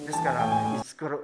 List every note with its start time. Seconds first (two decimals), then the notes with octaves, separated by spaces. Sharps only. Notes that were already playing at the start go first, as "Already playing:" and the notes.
Already playing: D3
0.13 E3 A5
0.26 G#5
0.39 A2 G5
0.52 G#5
0.65 A2